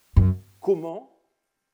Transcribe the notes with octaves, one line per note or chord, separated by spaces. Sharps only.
F#2